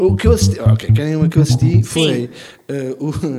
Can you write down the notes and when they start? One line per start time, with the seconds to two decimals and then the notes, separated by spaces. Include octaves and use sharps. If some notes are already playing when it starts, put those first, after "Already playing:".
0.09 G2
0.25 E2
0.41 G2
0.66 A2
0.89 A2
1.22 E3
1.37 D3
1.49 B2
1.61 B2
1.74 A2